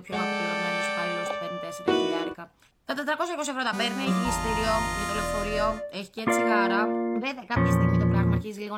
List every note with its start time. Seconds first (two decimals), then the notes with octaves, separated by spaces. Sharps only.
0.12 G#3 A4 D5 F#5 G5
1.88 D#4 E4 F#4 A#4 B4
3.73 G3 B3
4.07 F#3 E4 F4 D#5 D6
4.25 G1 E2 A5 A#5
5.15 E1 D5
6.27 A#3 F4 A#4 D5 F5
7.56 E2 A#2 F3 C#4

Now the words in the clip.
πιο κακοπληρωμένος υπάλληλος του παίρνει 4 χιλιάρικα. Τα 420 ευρώ τα παίρνει, έχει γυστήριο για το λεωφορείο, έχει και τσιγάρα. Βέβαια, κάποια στιγμή το πράγμα αρχίζει λίγο